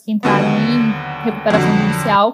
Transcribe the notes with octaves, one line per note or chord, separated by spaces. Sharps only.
D#2 D3 F#3 B3
F2 D3 F#3